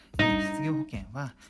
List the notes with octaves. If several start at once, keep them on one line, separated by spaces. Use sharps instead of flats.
D#4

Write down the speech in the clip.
え、失業保険は、